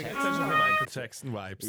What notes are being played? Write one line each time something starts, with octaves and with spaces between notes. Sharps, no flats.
C#4
D#5